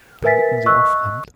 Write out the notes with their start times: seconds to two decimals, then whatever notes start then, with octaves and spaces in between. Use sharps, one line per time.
0.24 A#4 B4 E5 G#5 A6 B6
0.66 D#5 C#6 E6 F#6